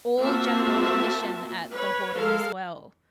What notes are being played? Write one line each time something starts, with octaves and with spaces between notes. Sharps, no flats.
A#3 C4 F4 F#4 E5 A5
B4 C#5
G#3 A4 A#4 F5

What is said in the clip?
all general admission at the Hordern as well.